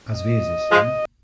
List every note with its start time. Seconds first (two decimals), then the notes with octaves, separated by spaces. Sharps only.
0.17 D#5
0.70 F3 G#3